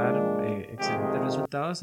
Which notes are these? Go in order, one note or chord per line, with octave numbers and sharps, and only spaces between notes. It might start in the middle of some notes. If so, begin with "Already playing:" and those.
Already playing: A#2 G#3 D4
F2 C3 D#3 G#3 G4